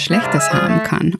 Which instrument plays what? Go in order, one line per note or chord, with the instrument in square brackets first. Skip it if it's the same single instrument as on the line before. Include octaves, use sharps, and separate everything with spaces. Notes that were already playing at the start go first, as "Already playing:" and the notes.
[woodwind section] E3 A#3 B3 E4
G#2 C3 G3 D4 F4 A#4
G#3 E5 G#5 E6
F3 G3 C#4 F4 G#4
A3